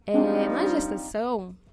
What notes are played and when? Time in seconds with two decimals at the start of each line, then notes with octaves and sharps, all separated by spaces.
0.14 F3 G3 C4 D4 D#4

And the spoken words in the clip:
É, na gestação,